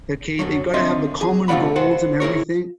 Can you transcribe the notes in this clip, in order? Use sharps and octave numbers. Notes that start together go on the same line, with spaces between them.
F#2 D3 F3 F#3
D3 C4 F4 D#5 E5
G#4
C3 A3 F4 D5 F#5 B5
A4 C5 F#5
E4 G#4 A#4 C#5